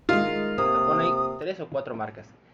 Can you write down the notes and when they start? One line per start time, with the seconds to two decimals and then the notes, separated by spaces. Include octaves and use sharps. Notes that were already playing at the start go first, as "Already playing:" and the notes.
0.09 D#3 G#3 F4
0.58 C3 A#3 D#6